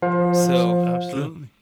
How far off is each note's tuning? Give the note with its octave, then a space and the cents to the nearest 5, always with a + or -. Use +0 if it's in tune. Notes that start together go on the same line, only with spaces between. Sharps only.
F3 +0 C5 +20 F5 +30